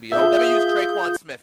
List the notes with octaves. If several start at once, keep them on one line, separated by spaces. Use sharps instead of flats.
F4 G#4 E5 G6